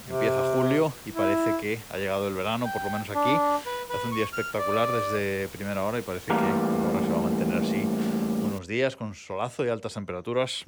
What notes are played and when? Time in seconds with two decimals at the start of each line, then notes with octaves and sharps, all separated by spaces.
0.07 C3
1.13 E4
2.65 G5
3.15 D4
3.66 B4
3.89 B4
4.12 C#6
4.33 F6
4.58 D5
6.30 A2 E3 G3 A#3 F5 A#5